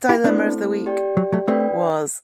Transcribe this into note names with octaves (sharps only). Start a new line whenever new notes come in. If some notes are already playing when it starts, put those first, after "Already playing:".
E4 G4
A3 B3 C4 D4 E4 A4 C5
G4 D5 G5
F#3
F#3 A3
A3 C4 D4 F#4 B4 D5 G5